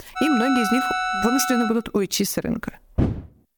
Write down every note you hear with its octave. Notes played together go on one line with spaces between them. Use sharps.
F#5 E6